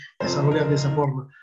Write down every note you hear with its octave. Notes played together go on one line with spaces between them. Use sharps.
F1 F2 C3 C5
A#4
D#3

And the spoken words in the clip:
desarrollar de esa forma.